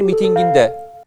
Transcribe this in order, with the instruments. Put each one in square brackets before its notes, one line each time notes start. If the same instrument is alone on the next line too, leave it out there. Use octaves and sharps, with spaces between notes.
[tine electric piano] G4
A4
A4
F5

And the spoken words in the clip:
mitinginde